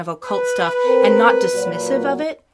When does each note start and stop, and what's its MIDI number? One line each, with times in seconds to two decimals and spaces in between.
0.24 2.10 71
0.85 1.44 60
0.85 1.44 70
1.53 2.21 46
1.53 2.21 54